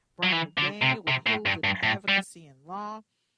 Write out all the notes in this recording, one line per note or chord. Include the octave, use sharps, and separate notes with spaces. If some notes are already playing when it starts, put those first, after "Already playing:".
F#3
E3
D3
C3
C3
A2
G2
G2
A2
G3